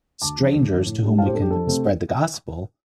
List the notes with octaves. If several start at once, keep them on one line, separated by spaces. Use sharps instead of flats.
D2 A5 D6
D3 F3
D2
D3 F3
A2
G3 D4
A2 F5 A5
G4 C5
G3 D4 A4
G4
F2 A4
C3 A3 C4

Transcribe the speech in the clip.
strangers to whom we can spread the gospel.